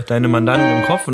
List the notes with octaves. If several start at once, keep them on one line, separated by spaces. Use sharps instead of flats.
E4
D#4 C#5 G5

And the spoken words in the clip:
deine Mandanten im Kopf und